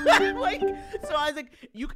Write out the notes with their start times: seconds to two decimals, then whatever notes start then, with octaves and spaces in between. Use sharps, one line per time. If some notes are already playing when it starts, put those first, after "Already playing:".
Already playing: D4
0.19 G4
0.61 G4
1.03 D5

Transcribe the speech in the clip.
like, so I was like, you.